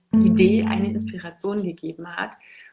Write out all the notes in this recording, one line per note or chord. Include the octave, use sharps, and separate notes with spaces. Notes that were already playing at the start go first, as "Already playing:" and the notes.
G2 A3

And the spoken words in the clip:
Idee, eine Inspiration gegeben hat,